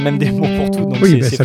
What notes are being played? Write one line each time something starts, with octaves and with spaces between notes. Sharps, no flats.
G3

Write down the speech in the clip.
même démo pour tout. Donc oui, bah, ça